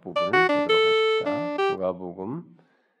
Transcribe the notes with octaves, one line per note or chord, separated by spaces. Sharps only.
D5
F#4
D4
A4
D4
G4